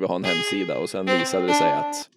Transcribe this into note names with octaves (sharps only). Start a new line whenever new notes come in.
G#4
C4
D4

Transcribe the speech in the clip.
vi ha en hemsida och sen visade det sig att,